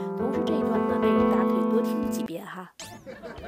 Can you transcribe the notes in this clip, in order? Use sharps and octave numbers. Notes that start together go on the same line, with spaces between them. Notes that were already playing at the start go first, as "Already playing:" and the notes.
Already playing: F3 G3
A3
B3
A3
B3
A3
B3
A3
B3